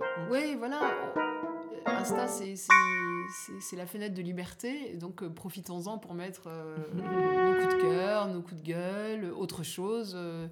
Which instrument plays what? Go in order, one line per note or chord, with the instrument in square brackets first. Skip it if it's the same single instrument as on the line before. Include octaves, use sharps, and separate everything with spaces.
[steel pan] A#4 C5
F#4 G#4 A#4 B4 F#5
D#4 A#4 B4
E4
A#3 B3 C#5 D#5 F5 A#5
G3 A4
[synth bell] C6 C#6 F#6 A#6 C#7 D7
[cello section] F#4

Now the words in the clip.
Mhm. Oui, voilà. Insta, c'est la fenêtre de liberté, donc profitons-en pour mettre nos coups de cœur, nos coups de gueule, autre chose.